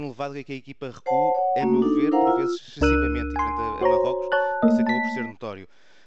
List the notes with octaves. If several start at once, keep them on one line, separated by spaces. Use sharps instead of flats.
C5 C#5 F#5 A5
C#5 F#5
A3 A#3 C#4 F#4
D4 D#4 A4
E4 A#4 C5 F5 F#5 A#5
F4 E6
C#2 D4 A#4 E6 F#6 D#7
G#5 C6
F#4 C5 C#5 A#5
C#5 A5 F#6
A3 A#3 D#5
A5 B6